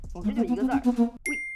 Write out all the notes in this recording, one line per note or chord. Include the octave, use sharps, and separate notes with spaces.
G#3
A#3
B3
C4
C#4
B3
A#3